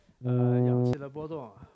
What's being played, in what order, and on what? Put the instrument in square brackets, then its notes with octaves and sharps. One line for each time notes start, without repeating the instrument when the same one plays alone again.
[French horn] B2